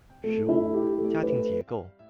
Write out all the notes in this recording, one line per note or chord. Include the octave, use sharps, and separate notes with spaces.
A3
E4
G4
A3
B4